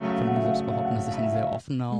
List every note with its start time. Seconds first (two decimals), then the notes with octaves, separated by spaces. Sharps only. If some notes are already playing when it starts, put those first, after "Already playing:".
Already playing: C#3 F#3 A3 E5
0.08 F5
0.27 F#5
0.36 E5
0.45 F5
0.58 E5
0.71 F5
0.85 F#5
0.99 F5
1.18 E5
1.35 F5